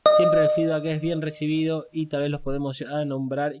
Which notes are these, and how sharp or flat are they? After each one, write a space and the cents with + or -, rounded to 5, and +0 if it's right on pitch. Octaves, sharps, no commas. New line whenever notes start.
D#5 -35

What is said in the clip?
Siempre el feedback es bien recibido y tal vez los podemos llegar a nombrar y